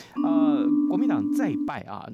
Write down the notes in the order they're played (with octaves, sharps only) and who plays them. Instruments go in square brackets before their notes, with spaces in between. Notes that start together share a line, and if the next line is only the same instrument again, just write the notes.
[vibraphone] B3 C#4 D4